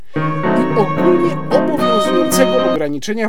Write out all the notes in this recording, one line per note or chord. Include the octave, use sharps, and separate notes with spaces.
D#3 C#5
F#3 A3 C4 D#4
D#3
F#3 A3 C4 D#4
D#3
F#3 A3 C4 D#4
F#3 D#5
C4 D#4
F#3 D#5
C4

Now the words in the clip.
i ogólnie obowiązującego ograniczenia